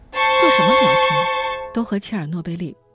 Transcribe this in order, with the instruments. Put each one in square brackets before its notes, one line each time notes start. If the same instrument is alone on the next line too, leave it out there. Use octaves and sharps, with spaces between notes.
[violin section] C5 A5 C#6